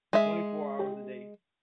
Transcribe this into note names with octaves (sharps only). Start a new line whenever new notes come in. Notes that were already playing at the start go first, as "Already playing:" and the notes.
G#3 E5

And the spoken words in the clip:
24 hours a day,